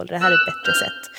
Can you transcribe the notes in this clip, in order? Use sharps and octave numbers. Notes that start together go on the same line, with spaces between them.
E6 F#6
F6 G6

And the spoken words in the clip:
Eller det här är ett bättre sätt.